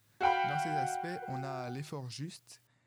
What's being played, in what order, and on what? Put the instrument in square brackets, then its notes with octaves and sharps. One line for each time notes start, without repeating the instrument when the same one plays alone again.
[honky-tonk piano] F#4 F5 G5 B5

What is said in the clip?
Dans ces aspects, on a l'effort juste,